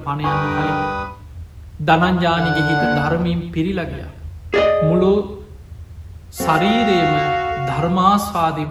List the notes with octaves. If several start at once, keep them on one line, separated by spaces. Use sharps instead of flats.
G2 D3 D4 A#4 B4 G5 C#6 D#6
D3 F#5
A#3 D5
G#4 D5 D#5
C4 F#4 A4 F5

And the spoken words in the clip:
පණයන්න කලින් දනංජානිගේ හිත ධර්මීම් පිරිලගිය. මුළු ශරීරයම ධර්මාස්වාදී